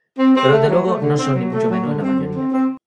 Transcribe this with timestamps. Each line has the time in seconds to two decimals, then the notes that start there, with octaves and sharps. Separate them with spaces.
0.19 C4
0.35 C4
0.52 A3
0.69 F#3
0.85 A3
1.02 D3
1.19 C4
1.35 F#3
1.52 A3
1.69 F#3
1.86 D3
2.02 C4
2.19 D3
2.36 C4
2.53 C4